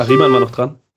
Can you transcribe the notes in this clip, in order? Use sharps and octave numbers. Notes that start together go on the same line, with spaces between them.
G4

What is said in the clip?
Ah, Riemann war noch dran?